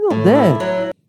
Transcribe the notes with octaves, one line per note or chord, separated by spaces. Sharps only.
A2
E4
F#3